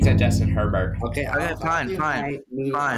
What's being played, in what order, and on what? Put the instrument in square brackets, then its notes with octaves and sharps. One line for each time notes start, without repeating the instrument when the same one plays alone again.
[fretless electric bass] G#1 F2 G#2 E3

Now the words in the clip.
said Justin Herbert. Okay, Okay, fine, do fine, my medium, fine.